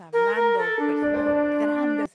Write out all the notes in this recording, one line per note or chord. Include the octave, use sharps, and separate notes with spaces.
A#4
A#4
A4
D4
D5
C5
D5